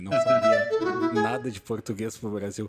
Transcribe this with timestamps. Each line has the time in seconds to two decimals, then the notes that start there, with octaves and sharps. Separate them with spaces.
0.11 E5
0.26 E5
0.42 E5
0.51 D5
0.70 A4
0.80 E4
0.85 F#4
1.00 E4
1.15 G#4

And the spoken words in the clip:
não sabia nada de português pro Brasil.